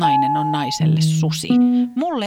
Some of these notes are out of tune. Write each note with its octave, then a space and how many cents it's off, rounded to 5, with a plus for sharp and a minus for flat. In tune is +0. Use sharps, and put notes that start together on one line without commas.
G#5 +45
D#3 +30
B3 -10